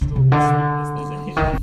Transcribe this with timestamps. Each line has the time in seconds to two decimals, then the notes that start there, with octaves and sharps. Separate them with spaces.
0.01 D3
0.16 C3
0.32 D3
1.36 D#3